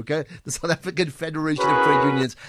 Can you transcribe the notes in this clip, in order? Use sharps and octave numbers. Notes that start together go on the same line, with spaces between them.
C#4 E4 F#4 G#4 A#4 B4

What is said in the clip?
Okay, the South African Federation of Trade Unions.